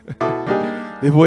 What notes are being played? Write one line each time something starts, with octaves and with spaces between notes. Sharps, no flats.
B2 E4 A4 D6
G3 A#3 D4 D#4 G4 G#4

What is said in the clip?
Levou